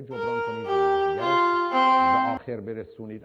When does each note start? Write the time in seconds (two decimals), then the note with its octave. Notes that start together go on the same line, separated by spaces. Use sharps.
0.13 A#4
0.65 G4
1.19 F4
1.71 C4